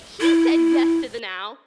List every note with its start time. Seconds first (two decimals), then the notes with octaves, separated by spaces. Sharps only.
0.21 E4